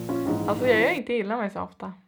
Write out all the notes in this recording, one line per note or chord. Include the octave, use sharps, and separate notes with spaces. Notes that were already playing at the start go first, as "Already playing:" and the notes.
Already playing: A#2 F3
C#4 F4
A#1 G#2 E3
F4
E3 C4 E4